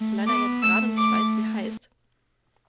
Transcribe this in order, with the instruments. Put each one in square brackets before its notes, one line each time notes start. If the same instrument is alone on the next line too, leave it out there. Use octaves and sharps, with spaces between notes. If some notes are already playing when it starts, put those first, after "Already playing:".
Already playing: [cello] A3
[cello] B3 [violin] D6
[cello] A3 [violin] E6
[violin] D6